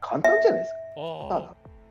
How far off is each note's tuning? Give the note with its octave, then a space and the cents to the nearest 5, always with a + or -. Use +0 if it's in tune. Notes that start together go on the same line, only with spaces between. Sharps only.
E5 -15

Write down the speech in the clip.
簡単じゃないですか。